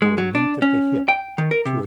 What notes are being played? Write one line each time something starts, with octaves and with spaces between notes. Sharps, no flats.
G#3
F#3
D4
C#4
G5
D#3
A#4
C3